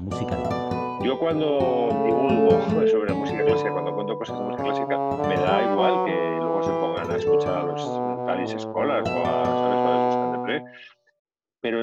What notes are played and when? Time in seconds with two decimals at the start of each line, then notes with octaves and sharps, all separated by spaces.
0.11 B2 D5
0.32 E5
0.45 E5
0.51 D5
0.71 B4
1.00 G4
1.31 C#3 G4
1.60 F#4
1.90 A3
2.11 B3
2.29 A3
2.50 G3
2.69 A3
3.09 D3 C#4
3.29 A4
3.49 B4
4.28 B2 D5
4.58 C#3 C#5
4.87 C#3
5.11 E5
5.18 D3
5.24 D5
5.36 C#5
5.47 G3 B4
5.77 F#3
6.07 E3
6.66 G4
6.97 B4
7.04 A4
7.11 G4
7.18 A4
7.26 D3 C#5
7.46 D5
7.56 D3
7.86 B2
8.16 B2
8.45 A2
8.75 A2
9.04 B2 E5
9.25 D5
9.45 D5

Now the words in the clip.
música de moda? Yo cuando divulgo sobre la música clásica, cuando cuento cosas de música clásica, me da igual que luego se pongan a escuchar a los eh, talis escolas o a, ¿sabes? O a esos Candepré, pero